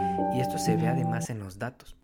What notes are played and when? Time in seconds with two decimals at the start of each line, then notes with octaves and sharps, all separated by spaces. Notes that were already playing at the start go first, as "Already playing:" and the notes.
Already playing: F#2 G3 G5
0.18 D4
0.66 E3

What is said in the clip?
Y esto se ve además en los datos.